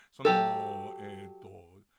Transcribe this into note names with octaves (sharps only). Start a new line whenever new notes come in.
F#3 G4 A4